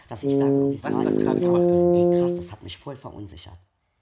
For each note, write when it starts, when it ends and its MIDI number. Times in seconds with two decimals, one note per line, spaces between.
0.24 0.71 49
0.86 1.38 32
1.41 2.47 53